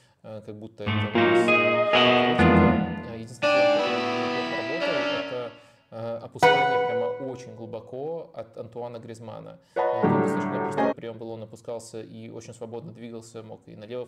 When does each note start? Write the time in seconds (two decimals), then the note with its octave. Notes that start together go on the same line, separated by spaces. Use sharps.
0.86 G#2 A3
1.15 A#2 F#3 A#3 D#4 F4
1.48 G#4 D#5
1.93 B2 G#4 A#4 E5 F#5
2.39 F2 E3 G#3 A#3 B3 D4 F4
3.43 G#2 D4 D5 G5 G#5
3.79 B3 E4 F#4 G4 E6
4.31 B6
4.81 C#4 D4 A#4 C#5 E5
6.43 B4 F#5
9.76 B4 C#5 D#5 F#5 A5 B5
10.02 A2 D3 F#3 G3 G4
10.77 A3 C#4 G4 C5 D#5 G#5